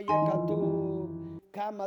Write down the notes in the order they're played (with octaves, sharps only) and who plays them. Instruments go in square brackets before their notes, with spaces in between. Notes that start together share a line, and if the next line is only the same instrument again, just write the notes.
[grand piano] D#3 [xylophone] D#5 G#5 C6
[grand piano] E3
F3
E3
E3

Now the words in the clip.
יהיה כתוב? כמה